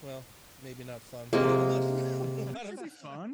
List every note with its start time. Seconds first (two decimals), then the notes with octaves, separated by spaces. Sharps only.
1.33 C3 G#3 A#3